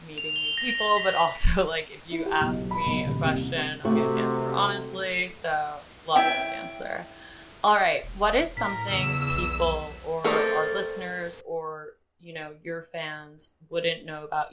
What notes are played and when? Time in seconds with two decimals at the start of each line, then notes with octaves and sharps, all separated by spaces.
0.18 F7
0.36 G7
0.57 A#6
0.70 G7
0.82 A#6
0.97 B6
2.11 E4
2.25 G4
2.41 B1
2.71 B5
2.86 B1
3.07 D#1
3.22 C2
3.85 C3 A3 F#4
6.16 E4 C#5 E5 G5
8.03 E1
8.57 A2 A#4 B6
8.90 E2 C#3 E6
9.33 B1
10.24 A3 C4 A4 A#4 D5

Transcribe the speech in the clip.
meeting new people, but also like if you ask me a question, I'm gonna answer honestly. So love that answer. All right. What is something people or our listeners or you know, your fans wouldn't know about